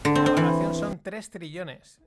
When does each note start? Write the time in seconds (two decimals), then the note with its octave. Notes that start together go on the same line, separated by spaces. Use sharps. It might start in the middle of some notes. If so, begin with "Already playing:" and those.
0.05 D3
0.15 C4
0.26 C4
0.37 E3